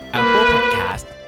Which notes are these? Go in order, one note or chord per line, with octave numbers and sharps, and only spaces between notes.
A#3 B4